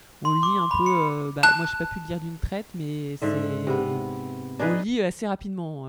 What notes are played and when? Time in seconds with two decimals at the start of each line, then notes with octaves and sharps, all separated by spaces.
0.25 C6
0.43 D6
0.71 B5
0.86 C#7
1.43 A5 F#6
3.22 G#2 D3 E5
3.67 C3 B3
4.59 D4 D#4 G#4 B4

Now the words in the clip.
on lit un peu, bah, moi, je n'ai pas pu le lire d'une traite, mais c'est on lit assez rapidement.